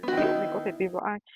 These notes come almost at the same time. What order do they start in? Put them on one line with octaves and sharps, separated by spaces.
B3 F#4 D#3 D#4 E4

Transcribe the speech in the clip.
liệu mình có thể tìm vào ai.